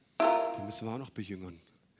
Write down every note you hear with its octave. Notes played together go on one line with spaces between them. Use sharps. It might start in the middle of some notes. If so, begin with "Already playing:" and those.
E4 F4 A#4